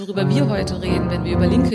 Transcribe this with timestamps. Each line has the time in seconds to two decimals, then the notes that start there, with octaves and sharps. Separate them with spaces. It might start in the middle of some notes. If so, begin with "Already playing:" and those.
0.13 A#2 C#3 F#3
0.53 F1 D2
0.82 D2 G#2 B2 D#3 F3
1.26 D2 G2 F3 B3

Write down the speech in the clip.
worüber wir heute reden, wenn wir über linke